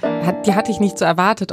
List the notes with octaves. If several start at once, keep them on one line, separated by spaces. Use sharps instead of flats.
E3 A#3 D4 E5
G5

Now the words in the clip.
hat, die hatte ich nicht so erwartet.